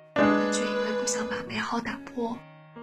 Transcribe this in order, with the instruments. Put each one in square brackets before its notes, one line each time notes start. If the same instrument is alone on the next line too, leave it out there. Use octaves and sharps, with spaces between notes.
[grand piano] G#3 D4 [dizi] B4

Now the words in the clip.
但却因为不想把美好打破，